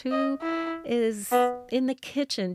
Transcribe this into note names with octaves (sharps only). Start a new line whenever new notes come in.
D#5
E4
B3